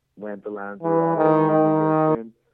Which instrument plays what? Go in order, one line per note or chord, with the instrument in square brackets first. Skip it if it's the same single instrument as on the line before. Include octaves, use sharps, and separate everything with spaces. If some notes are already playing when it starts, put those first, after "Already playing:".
[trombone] E3
D#3
D#3